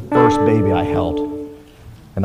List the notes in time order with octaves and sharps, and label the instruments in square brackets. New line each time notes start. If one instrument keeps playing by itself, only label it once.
[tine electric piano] D4 A4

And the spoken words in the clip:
first baby I held. And